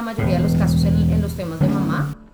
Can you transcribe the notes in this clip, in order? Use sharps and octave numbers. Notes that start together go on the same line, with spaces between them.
E1 A2
D3 F#3 A3 C#4